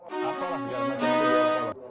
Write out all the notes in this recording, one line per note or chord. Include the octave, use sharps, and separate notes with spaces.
D#4 F#4
C#4
C#4
B3 D#4